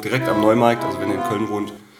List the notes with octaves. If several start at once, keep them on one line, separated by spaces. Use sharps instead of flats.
D2 E4
G#3
C3 E4
E4
B3
F4
D2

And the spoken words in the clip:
direkt am Neumarkt. Also wenn ihr in Köln wohnt,